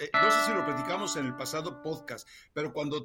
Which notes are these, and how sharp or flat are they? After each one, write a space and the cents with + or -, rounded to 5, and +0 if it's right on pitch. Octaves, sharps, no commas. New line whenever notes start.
D4 -10 E5 +0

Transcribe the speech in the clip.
eh, no sé si lo platicamos en el pasado podcast, pero cuando